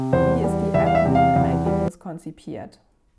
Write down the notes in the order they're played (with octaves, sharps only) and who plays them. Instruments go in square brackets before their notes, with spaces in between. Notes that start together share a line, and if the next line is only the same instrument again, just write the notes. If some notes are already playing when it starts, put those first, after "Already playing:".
Already playing: [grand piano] C3
E2 C5
G3
E2 E5
F5
E5
C3
F5
E2
G3